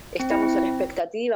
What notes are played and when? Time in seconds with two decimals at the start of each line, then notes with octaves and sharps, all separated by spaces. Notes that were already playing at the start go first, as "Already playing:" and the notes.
0.20 C4
0.31 E4
0.42 C4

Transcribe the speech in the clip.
estamos a la expectativa,